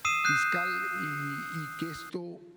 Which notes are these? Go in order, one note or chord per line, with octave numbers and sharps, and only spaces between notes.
D#6 E6 C7 D#7 E7
D#6 F#6 G6 C7